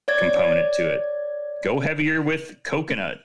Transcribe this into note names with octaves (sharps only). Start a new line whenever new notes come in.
C#5 D5 G#6 A6